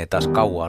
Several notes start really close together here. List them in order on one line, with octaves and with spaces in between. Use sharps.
D#3 G3 E2